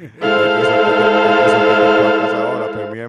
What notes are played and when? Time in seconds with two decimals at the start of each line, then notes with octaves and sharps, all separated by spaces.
0.22 G#3 E4 A4 C5 F5